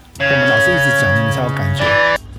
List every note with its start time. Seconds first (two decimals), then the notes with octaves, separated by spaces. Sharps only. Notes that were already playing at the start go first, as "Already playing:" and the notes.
0.20 C#3 C#5
1.79 E3 D5